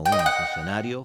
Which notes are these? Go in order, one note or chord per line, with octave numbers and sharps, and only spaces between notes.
G5
D#5
G5
F#5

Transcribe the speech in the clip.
un funcionario